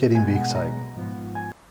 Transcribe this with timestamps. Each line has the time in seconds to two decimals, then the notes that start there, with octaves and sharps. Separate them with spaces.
0.15 B1 B2 G#3 B3 G#5
0.35 F#5
0.55 A#5
0.96 G#2 F3 B3
1.35 G#5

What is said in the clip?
dir den Weg zeigen.